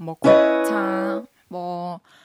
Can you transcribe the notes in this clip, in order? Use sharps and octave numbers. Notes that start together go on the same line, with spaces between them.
C#4 E4 B4 C#5 D#5